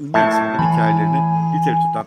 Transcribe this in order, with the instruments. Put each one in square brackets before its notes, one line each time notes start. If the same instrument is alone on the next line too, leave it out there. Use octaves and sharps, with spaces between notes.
[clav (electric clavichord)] A2 [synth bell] E5 A5
[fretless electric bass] E3 [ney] G#5 [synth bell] B5